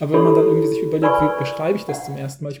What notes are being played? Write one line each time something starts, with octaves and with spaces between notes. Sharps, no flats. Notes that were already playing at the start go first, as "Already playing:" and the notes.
E4 G4 A4 C#5 B5
A#4 B4 D5 G#5 B5 C#6
F#5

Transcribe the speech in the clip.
Aber wenn man dann irgendwie sich überlegt, wie beschreibe ich das zum ersten Mal, ich